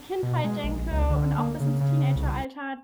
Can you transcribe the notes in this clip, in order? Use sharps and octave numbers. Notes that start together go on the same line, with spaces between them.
B2
G#3
A#1
C#2
D3
A#3
C#3
C#3
C2